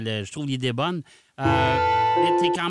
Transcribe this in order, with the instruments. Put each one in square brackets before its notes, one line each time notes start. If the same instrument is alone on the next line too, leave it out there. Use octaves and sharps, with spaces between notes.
[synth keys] F2 A2 E4 [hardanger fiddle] A4 B4
[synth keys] F6
F4 C5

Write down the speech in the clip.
la- je trouve l'idée bonne. Euh, mais es quand